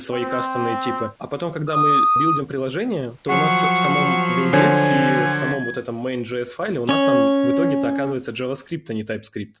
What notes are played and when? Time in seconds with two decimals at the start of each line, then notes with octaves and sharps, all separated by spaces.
0.13 C4
1.68 D#6
3.28 F3 F#3 F#5 C#6
4.53 D3 C5 C#5 G#5 G#6
6.89 C#4 C#5